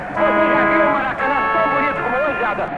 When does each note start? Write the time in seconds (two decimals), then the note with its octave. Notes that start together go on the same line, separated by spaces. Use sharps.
0.16 G#3 E4
1.19 A4 C#5
1.96 F4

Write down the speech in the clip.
Você já viu o Maracanã tão bonito como hoje, Jader?